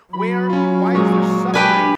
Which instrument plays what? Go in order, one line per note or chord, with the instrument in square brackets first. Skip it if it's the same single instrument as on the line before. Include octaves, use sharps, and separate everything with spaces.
[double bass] F#3 [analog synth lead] B5
[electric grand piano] C#4 F4
[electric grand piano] A#2 G#3 [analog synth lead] C#6
[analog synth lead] D4 [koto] G4 B4 G#5